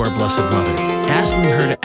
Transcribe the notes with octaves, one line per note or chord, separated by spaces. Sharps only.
C4
C4
G3
F3
C6
F3
A4
A3
G#3
F5
A#4
C3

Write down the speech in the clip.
our Blessed Mother, asking her to